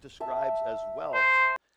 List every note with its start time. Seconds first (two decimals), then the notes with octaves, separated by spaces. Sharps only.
0.20 E5 A5
1.14 C5